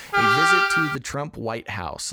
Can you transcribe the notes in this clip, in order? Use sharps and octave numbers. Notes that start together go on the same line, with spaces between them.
G4 F6